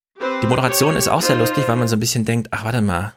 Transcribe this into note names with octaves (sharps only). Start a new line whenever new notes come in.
C4 G4 B4 C5
G4 C#5
D#4 F4 C5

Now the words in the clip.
Die Moderation ist auch sehr lustig, weil man so ein bisschen denkt, ach warte mal,